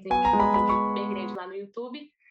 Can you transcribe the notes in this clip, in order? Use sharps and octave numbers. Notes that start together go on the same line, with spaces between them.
B3 G#5
A#5
G#3
B5
B3 B5
C#6